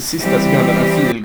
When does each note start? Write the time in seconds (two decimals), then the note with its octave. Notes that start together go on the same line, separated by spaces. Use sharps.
0.20 E3 G3 C4 G4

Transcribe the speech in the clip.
sista sekunden en field